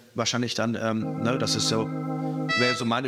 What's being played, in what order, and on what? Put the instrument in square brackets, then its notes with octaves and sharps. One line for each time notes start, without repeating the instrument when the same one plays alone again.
[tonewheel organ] D#3 C4
[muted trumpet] E5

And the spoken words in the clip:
wahrscheinlich dann, ähm, ne, das ist so, wäre so meine